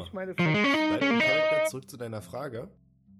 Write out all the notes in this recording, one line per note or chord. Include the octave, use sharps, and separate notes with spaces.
F3
D#3
G#3
C#4
D#4
C#4
A#3
D#4